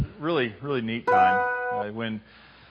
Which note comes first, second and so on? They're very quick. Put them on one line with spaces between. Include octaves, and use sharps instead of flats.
B4 F#5 D#6